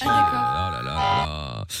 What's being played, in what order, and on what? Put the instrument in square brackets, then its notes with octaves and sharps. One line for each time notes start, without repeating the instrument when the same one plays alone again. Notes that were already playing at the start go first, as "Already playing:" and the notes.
[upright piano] G#5 [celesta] D#6 G6
[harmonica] F5 G5 B5